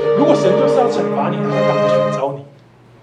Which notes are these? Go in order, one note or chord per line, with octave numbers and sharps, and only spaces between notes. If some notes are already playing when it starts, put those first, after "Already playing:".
Already playing: D3 G#3 A#4 D5
C5 D#5